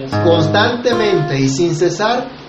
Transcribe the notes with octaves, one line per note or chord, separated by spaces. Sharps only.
G#2
F4